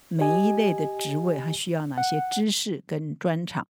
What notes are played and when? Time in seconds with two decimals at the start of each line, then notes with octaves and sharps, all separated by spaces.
0.21 G4 D#5 G#5
1.98 F#5